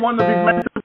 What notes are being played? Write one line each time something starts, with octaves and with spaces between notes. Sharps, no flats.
F3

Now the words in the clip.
wanted these men to